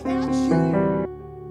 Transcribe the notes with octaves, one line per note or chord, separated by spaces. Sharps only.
C4
C4
E3
G3